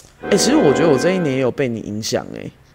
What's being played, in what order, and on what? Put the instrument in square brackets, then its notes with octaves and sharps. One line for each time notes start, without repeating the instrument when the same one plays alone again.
[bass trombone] D#2 [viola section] A3 C#4 A4 [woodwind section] F#4 G#4 C5 [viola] B4